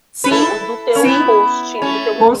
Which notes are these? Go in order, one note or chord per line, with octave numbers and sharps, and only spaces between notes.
B4
E4 A4
C#4
B3 E4
A3 C#4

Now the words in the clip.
sim, do, do teu sim, post, do teu Com vídeo.